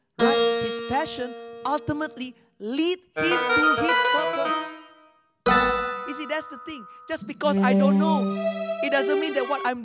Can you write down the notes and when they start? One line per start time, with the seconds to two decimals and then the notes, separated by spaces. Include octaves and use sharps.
0.20 A#3 A#4
3.17 D#3
3.31 B3
3.49 A#4
3.63 D#5
3.77 A#3
3.89 B4
4.05 B4
4.17 E3
4.33 E4
4.45 D#4
5.46 B4 F#5 A5 D#6 E6
7.42 G3
7.97 D#6
8.27 E5
8.89 G4
9.33 C#6